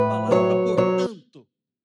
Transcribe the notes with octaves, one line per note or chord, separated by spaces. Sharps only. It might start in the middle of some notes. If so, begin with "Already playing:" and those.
Already playing: A2 B4
F#3 C#5
F#3 C#5